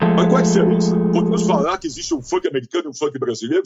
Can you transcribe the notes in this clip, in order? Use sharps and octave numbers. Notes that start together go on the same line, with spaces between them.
F3 G#3 A3 A4